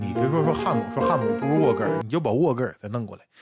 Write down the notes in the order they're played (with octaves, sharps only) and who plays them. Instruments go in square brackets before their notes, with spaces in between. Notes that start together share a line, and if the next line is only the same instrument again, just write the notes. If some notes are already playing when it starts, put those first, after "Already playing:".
Already playing: [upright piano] A#2
A#3 F4
G4
A#3
G#4
A#3
A#3 C5
A#4
A#3
G#4
G3
A#4
E3 A#4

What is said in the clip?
你别说说汉姆，说汉姆不如沃格尔，你就把沃格尔再弄过来，